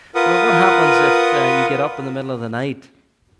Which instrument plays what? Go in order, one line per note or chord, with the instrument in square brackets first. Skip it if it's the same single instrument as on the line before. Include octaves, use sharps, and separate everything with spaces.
[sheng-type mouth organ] F4 A#4 B4 F#5 D#6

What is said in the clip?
well, what happens if uh, you get up in the middle of the night